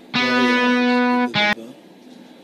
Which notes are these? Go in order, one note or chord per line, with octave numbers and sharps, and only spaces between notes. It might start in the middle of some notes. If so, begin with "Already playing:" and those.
B3
G#3